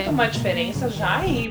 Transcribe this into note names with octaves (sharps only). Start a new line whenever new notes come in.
D3 D#3 D4
G#2 B2 G#3 A#3
A#3
G#2 C#3 F#3
D#3
B2 F#3 C#4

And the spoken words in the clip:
É. uma diferença já aí,